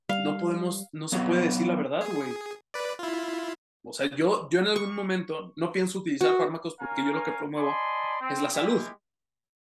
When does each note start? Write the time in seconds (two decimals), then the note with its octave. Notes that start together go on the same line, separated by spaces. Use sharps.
0.09 G3 F5
1.12 F#3 B3 C#5 F5
2.01 G#4
2.74 B4 D5
2.99 E4 F4
4.76 C#6
6.21 F#4
6.79 C#4 A#4 F5 G#5 A#5
7.58 D5 D#5 G#5 A5 B5 C6
8.20 C4
8.53 G#3 E4 G4